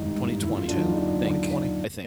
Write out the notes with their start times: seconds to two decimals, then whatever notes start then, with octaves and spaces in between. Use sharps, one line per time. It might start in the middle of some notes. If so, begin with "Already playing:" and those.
Already playing: G#1 G2 E3 D#4
0.17 G2 E3
0.42 D#2 E4
0.55 F4
0.68 D3 F#3 D4
0.80 D#4
0.94 D#4